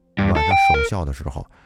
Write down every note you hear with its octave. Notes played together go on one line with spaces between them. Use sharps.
G2
A4
G5
A#4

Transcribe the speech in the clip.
晚上守孝的时候